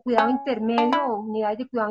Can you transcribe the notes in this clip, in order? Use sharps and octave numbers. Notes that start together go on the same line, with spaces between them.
C#4
D4
E4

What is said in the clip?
cuidado intermedio o unidades de cuidado